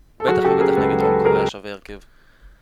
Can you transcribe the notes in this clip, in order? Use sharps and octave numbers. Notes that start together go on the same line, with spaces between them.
A4
F#3 F#4 G#4
C#3 G4 A4
C#3 G#4 A#4
C#2 A4 B4
F#3
A4 B4
F#3
C#3 G#4 A#4